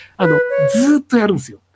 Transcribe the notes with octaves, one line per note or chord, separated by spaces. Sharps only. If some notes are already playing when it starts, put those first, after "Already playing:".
B4
C#5
C#5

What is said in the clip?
あの、ずっとやるんですよ。